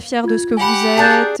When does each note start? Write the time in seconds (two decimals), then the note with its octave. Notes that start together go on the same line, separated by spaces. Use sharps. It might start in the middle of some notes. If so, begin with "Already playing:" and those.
0.24 F4 G#6
0.57 G4 F#5 G#5 B5
0.98 D4 G#4 A5 A#5 F#6 G6